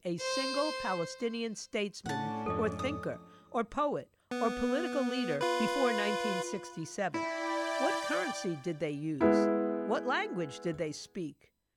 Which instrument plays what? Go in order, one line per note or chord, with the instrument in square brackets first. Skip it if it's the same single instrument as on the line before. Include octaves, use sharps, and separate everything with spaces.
[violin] C5
[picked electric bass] A2 [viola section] A3 C#4 D4 [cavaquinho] F#5 A5
[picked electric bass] F2 G#2 F3 [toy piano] A4 D#5
[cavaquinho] D#6
[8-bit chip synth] B3
F4 B4
[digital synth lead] E4 [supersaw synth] D5 G5
[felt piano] G#3 B3 E4